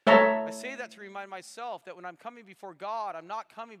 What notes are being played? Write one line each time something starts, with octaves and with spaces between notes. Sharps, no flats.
A3 C#5 E5 A5 A#5